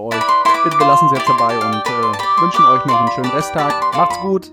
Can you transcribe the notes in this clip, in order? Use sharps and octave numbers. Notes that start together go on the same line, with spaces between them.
E4 B4 D5 A5
B5
C6
E4 B4 D5 C6
D6
D6
F4 C5 C6
E4 G4 D5 D6
C6
C6
G4 D5 A5
F5
G5
G4 B4 D5 A5
C6
A5
G4 D5 B5
C6
G4 B4 D5 D6
F4 A4 D5 C6
B5
G4 B4 D5 A5
G5
G4 B4 D5 A5
A5
C6
F4 A4 D5 C6
B5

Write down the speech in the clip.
euch. Wir belassen es jetzt dabei und äh, wünschen euch noch einen schönen Resttag. Macht's gut.